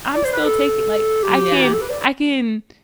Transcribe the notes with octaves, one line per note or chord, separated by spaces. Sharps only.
D5
C5
B4
A4
G4
F#4
G4
A4
B4
D5